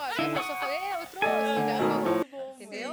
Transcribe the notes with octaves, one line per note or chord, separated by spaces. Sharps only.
D3 D#4 E4
F#5 C#6 D#6
A3 A4 D5 D#5 G#5
D3
G#1 B2 D#3
A2 F3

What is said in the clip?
Aí a pessoa fala, eu trouxe, já coloca. muito bom, Entendeu?